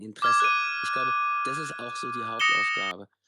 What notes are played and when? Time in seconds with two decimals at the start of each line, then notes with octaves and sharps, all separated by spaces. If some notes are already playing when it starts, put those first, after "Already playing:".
0.22 D6 F6 G#6
0.40 F#6 D#7
2.40 D#6 A#6 C#7 E7 G7